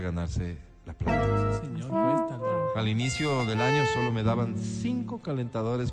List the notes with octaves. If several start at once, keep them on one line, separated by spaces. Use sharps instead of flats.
G#1 A#3 E5
E4
C5
F5
A4
A2 F#3